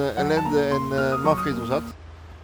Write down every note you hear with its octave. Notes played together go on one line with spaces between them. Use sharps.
F#3 F#5
A5
A#2 A#5
A#2 C6
A#3 F6
D#6
F#3 C#6
D#6
A#2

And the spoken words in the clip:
ellende en mafketels had.